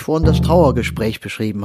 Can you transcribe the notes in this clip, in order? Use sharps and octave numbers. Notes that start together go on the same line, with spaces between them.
D#2 C3 F3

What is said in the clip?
vorhin das Trauergespräch beschrieben